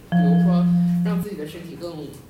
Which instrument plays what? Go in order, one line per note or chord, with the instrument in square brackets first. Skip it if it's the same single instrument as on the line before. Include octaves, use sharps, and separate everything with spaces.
[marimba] F3